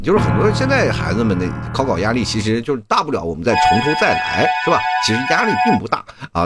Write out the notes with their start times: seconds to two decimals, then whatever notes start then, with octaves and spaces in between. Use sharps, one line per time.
0.16 D#1 A#1 D#2
3.50 F#5 A5 B5 G#6 D#7